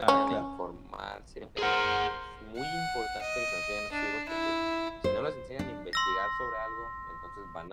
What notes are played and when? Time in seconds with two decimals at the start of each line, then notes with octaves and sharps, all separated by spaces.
0.08 C#4
1.58 G#4 A#4 C5 F#5
2.56 F#5
3.21 D#5
3.92 D4
4.29 E4
5.04 C5
5.59 D4
5.93 C6 E6 A#6